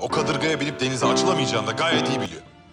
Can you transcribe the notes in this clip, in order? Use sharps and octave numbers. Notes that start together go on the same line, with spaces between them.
F#2 F#3 A3
C3 G3 C4 E4 G4
B2 F#3 B3 E4 G4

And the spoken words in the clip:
o kadırgaya binip denize açılamayacağını da gayet iyi biliyor.